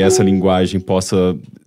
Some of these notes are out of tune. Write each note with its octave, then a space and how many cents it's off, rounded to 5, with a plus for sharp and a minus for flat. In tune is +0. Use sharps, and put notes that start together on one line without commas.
F#4 +20 F#5 +0